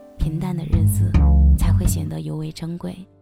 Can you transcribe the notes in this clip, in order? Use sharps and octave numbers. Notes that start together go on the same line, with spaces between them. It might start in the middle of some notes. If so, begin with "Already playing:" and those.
D3
G1 G#2
C#2 E3
F#1 G2
F#2 A3